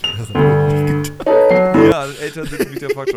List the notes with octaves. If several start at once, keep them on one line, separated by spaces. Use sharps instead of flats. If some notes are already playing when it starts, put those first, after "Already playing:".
F7
D2 G2
D#4 A4 B4 C#5 A5
F#3 C7
G2 D3 E4 A4